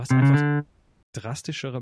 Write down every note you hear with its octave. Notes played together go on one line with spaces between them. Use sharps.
C3
C#3
D3